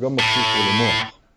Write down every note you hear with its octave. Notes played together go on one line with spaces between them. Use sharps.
A2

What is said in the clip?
גם מחשיב פה למוח.